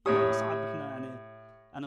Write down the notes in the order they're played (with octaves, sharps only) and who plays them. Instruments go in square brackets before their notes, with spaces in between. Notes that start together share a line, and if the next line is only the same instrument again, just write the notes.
[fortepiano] A2 C#5 D#6 [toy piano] G4 A#5 C#6